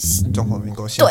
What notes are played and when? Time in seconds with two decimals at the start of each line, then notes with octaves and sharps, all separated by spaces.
0.04 E2
0.11 F#2
0.19 G2
0.26 B2
0.34 G#2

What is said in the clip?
中华民国宪法。